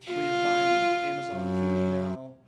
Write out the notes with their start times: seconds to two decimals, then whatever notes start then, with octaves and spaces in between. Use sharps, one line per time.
0.12 F4
1.34 F#2